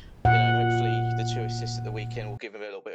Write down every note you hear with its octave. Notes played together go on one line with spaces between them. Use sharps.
A#2 F#5